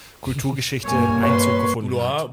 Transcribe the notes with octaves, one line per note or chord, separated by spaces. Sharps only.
G2 A#3 C#5 G#5
B4 C#5 C6